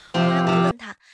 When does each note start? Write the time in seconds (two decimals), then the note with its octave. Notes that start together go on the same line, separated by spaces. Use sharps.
0.14 C3 F3 C4
0.47 C3 F3